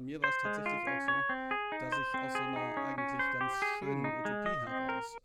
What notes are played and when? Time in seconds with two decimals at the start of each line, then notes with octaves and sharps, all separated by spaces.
0.24 C5
0.45 G#3
0.66 F4
0.87 C#4
1.08 C#5
1.29 C4
1.51 G#4
1.72 D#4
1.92 C5
2.14 C4
2.35 G#4
2.56 D#4
2.77 C#4
2.98 C#4
3.19 C5
3.41 G4
3.62 G#4
3.82 C#3
4.04 D#4
4.25 G#3
4.46 D#5
4.67 C4
4.89 A#4